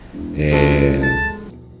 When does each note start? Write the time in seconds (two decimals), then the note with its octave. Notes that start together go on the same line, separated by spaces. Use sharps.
0.13 E1
0.51 C#2 G#3 A4
1.03 A5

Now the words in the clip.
é,